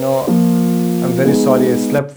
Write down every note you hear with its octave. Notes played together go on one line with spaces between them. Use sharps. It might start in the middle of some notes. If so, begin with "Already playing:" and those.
Already playing: B4
F3 A#3 F4
G#3 B3 D#4 G#4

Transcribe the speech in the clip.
know, I'm very sorry. I slept